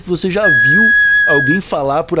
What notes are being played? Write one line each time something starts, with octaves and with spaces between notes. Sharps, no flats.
G#6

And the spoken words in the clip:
que você já viu alguém falar por